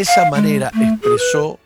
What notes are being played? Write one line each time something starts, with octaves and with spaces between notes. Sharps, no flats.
F5
G#3
A3
G#4
B4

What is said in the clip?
esa manera expresó